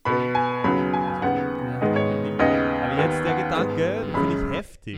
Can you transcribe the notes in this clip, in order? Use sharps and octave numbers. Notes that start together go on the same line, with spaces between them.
B2 B3 B5
G#5
D#2 C#3 F#3 B3 B5
G#5
G#5
D#2 C#3 B3 F#5
G#2 D#3 G#3 B3 D#5
C#5
D#2 C#3 B3 D#5
D#2 D#3 B3
F#5
G#2 G#3 B3
F#2 C#3 G#3 B5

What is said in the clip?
Mhm. Weißt du, was ich meine? Ja, Habe ich halt Mhm. nimmer. Aber jetzt der Gedanke, den Mhm. finde ich heftig.